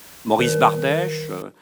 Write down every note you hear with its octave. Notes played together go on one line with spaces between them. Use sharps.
D#3 A#4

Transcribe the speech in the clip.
Maurice Bardèche,